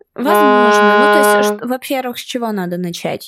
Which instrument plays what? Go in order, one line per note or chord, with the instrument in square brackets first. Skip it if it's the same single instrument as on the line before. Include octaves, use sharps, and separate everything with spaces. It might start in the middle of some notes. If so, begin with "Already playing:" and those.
[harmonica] G#3